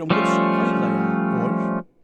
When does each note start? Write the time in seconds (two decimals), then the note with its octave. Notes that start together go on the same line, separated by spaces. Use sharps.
0.10 F3 G3 A3 C#4 F4